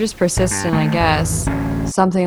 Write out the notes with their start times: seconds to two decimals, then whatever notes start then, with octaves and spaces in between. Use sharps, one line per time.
0.36 A1
0.51 G2
0.73 D#3 E3 A3
1.00 G#1 E2
1.46 D1 A1 C#4